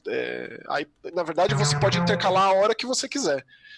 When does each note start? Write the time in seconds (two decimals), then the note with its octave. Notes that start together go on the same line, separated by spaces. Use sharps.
1.49 C#3
1.60 D3
1.71 D3
1.82 B2
1.93 F3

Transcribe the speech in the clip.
É, aí, na verdade, você pode intercalar a hora que você quiser.